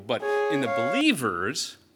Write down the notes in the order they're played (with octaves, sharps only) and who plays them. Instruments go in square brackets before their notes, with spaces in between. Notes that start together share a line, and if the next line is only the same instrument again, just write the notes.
[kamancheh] G#4 [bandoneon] C#5
[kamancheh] C#5 [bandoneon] F5